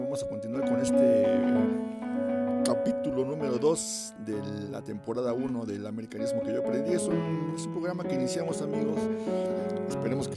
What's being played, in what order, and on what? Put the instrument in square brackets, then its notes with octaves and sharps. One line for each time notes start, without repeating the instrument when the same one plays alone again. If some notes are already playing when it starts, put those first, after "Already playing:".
Already playing: [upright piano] C#4
C#4
B3
B3
C#4
B3
C#4
B3
A3
B3
C#4
B3
B3
C#4
B3
A3
C#3
B3
C#4
C#4
A3
G#3
E3
F#3
G#3
A3
A3
F#3
G#3
F#3
C#3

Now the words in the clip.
vamos a continuar con este capítulo número 2 de la temporada 1 del americanismo que yo aprendí. Es un, es un programa que iniciamos, amigos. Esperemos que